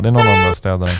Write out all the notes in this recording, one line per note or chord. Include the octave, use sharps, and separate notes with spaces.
A4